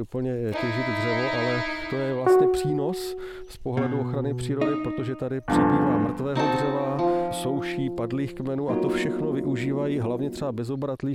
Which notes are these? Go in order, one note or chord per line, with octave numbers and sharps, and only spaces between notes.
D#4 E4
F#4
B2
D#4
E2 G2 D3 F3
C4 D#4 F#4 A5
F3
F#3 A#3 B3 D#4 F4 F#4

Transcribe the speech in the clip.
úplně těžit dřevo, ale to je vlastně přínos z pohledu ochrany přírody, protože tady přibývá mrtvého dřeva, souší, padlých kmenů a to všechno využívají hlavně třeba bezobratlí